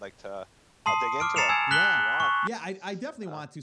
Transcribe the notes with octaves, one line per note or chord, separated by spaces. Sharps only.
A5 C6 D#6 C7
D6 F6 D7
A#5 A6 C7 C#7 E7 F7
G#5 E6 G#6
F#6 B6 F#7 G7
C#6